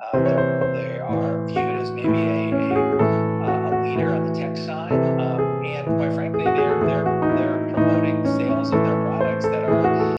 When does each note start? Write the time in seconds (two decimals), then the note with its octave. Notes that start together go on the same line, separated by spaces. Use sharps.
0.13 C3 E3 C5
0.26 C#5
0.38 C5
0.61 C5
1.09 A2 E3
1.56 F#4
2.04 A2 E3 E4
2.52 C#4
2.71 F#4
2.76 G#4
2.92 G#4
2.99 A2 E3 A4
3.48 F#4
3.72 F#4
3.95 A2 E3
4.90 C3 E3 A4
5.39 G#4
5.87 A2 E3
6.34 G#4
6.46 F#4
6.58 G#4
6.70 A4
6.81 A2 E3 G#4
7.06 F#4
7.22 D#4
7.29 E4
7.77 A2 E3 D#4
8.25 C#4
8.49 C#4
8.72 A2 E3 A4
9.21 C5
9.44 A4
9.68 A2 E3 G#4
9.84 F#4
10.00 A4